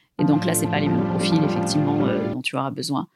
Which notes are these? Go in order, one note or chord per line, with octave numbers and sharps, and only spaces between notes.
A2 F3 A3 D4 F4
F3
G3
F3
G3
F3
G3
F3
G3
F3
G3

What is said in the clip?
Et donc là, c'est pas les mêmes profils effectivement euh, dont tu auras besoin.